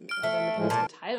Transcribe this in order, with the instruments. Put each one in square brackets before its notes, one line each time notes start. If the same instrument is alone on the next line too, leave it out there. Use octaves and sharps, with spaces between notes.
[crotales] F6 D7
[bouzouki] A3
[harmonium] A2 F3 G#3
[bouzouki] A#2 [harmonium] A5